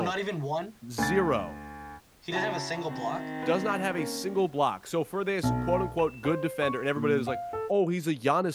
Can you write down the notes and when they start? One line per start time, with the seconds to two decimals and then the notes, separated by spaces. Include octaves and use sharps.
0.98 D2 A6
2.32 C#3 E4 F#4 A5
2.89 D#3 C4
3.42 B3
3.98 A#3 C#4
5.43 B1
5.99 E7
6.25 C5
6.62 C#6
6.96 A#2
7.27 F5
7.53 A4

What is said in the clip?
not even one. Zero. He didn't have a single block. Does not have a single block. So for this quote unquote good defender, and everybody is like, oh, he's a Giannis